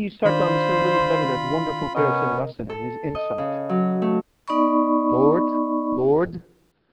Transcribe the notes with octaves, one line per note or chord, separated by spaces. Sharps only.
D#3 D4 F4 C5 D5 B5
C3 B3 C#4 A#4 D#5
A4
D#5
C#3
F#3
A3
B3 D#4 D5 D#5 B5 C#6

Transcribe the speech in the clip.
you start to understand a little bit better that wonderful prayer of St. Augustine and his insight. Lord, Lord,